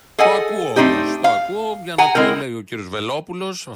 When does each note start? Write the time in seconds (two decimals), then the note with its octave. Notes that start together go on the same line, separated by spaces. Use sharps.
0.19 G#4 A4 D#5 F#5 G#5
0.76 A3 C4 D4 D#4 G4
1.24 F5
1.98 F#5 G#5 A#5
2.15 G#3 C4 E4 A#4